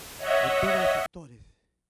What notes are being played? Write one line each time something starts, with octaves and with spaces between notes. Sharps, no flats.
C#5 D#5 E5 F#5